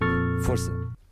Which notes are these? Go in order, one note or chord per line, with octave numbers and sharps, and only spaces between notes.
F2 A#2 A4 C#6 F6 A6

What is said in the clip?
Força.